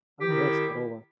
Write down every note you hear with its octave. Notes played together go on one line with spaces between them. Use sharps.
D#3 E4 G4